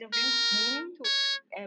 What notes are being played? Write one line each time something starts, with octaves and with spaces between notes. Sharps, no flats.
A#4
C#5